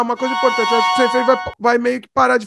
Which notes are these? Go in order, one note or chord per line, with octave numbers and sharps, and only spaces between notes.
F#5 A#5 C#6 F#6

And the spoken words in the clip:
Uma coisa importante, eu acho que o Sem Freio vai, vai meio que parar de